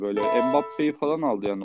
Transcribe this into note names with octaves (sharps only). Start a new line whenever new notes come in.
A4 E5 B5